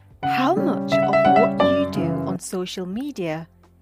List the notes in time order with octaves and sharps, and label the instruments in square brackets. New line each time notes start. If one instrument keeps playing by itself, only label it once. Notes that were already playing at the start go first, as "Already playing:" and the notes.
[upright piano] C#3 [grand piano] F#5
[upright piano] G3 C#4
[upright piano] C#3 [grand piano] E5
[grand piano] F#5
E5
[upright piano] G3 C#4 [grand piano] F#5
[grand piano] E5
[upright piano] F#2 [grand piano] D5
[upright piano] C#3 E3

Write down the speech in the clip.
How much of what you do on social media